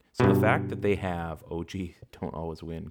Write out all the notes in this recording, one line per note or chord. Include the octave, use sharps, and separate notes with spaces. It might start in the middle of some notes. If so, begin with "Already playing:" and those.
G2 B2